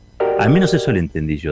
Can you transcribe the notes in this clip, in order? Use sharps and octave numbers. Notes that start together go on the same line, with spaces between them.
F#4 G4 A#4 D5 D#5 F6